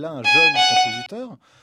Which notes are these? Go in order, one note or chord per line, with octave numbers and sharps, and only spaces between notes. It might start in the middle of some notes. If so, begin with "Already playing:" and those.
G#5
F#5